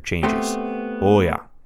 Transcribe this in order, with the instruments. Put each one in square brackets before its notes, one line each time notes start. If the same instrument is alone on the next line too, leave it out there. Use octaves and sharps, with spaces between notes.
[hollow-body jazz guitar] A3 B3 C4 G4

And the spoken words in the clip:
changes. Oh, yeah.